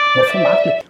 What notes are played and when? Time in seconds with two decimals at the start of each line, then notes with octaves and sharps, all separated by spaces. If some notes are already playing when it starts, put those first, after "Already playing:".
Already playing: D5
0.16 C5
0.29 E5
0.44 D5